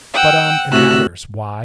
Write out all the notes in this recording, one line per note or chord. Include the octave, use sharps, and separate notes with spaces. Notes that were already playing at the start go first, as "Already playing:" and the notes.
F#5 G5 E6
A2 C3 F#4 E6 F#6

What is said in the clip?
But um, it matters why.